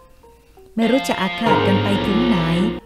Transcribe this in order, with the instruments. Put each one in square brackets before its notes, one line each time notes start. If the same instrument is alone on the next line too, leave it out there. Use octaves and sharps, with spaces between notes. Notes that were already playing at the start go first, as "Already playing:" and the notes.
[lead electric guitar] C5 F5
[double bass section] G#2 [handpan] D3 G#4 C5 [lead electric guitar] B3 D#4 [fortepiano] A#4
[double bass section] B1 F3 B3 [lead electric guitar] D#4 C#5